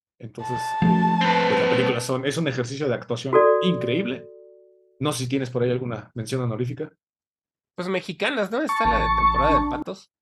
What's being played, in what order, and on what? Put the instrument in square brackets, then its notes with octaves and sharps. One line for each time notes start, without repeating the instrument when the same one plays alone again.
[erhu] A5
[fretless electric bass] F3 A3
[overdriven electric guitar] C4 B4
[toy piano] F#4 A4 D5
[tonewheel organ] A5 C#6
[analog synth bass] A1
[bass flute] D4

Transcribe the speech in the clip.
Entonces, pues la película son, es un ejercicio de actuación increíble. No sé si tienes por ahí alguna mención honorífica. Pues mexicanas, ¿no? Está la de temporada de patos.